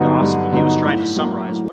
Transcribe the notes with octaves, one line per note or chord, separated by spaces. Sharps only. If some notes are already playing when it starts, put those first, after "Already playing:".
Already playing: G2 D3 F#3 B3 D#4
G2
D3 F#3 B3 D#4
A2
F#3 A#3
A2